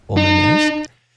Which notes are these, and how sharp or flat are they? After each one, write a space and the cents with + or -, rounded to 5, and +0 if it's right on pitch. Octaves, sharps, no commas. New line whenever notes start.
D#4 -40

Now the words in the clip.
omenesc,